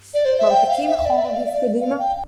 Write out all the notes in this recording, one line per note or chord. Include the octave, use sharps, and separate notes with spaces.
D5
C5
E5
G5
F5
E5
E5
D5
E5
D5
F5
D5
D5
F5
G5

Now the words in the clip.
מרפקים אחורה גוף קדימה,